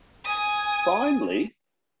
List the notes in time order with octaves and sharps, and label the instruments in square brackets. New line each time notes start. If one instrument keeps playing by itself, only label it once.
[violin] G#5 D#6